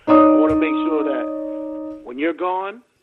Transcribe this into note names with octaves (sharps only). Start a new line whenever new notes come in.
D#4 C#5 D5 D#6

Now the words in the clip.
I want to make sure that when you're gone,